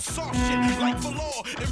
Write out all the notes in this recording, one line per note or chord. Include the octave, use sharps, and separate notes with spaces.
B3